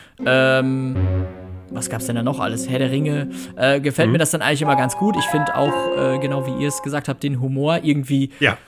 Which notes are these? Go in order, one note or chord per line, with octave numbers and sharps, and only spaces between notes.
A3 B3 C4
F#2
F#3 C4
G3 G#5
A#4 A5 B5 G#6
F5 E6
C#4 F4 C5 F7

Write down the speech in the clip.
ähm, was gab's denn da noch alles? Herr der Ringe, äh, gefällt mhm. mir das dann eigentlich immer ganz gut. Ich finde auch, äh, genau wie ihr es gesagt habt, den Humor irgendwie, ja.